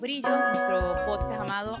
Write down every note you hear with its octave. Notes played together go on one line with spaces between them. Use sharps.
B3 C#5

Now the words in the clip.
brillo. Nuestro podcast amado,